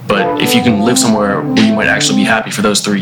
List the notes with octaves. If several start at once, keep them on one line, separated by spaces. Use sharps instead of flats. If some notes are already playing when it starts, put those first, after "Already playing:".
F3
A4
D4 B4
A4
B3
G2
F3
C4
A3
F2
D3
C4
A3
F2
D3
C4
A3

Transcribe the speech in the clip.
But if you can live somewhere where you might actually be happy for those three